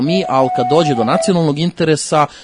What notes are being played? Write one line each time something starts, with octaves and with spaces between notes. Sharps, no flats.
E5
F#5
F#5
G5
E5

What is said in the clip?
mi, ali kad dođe do nacionalnog interesa,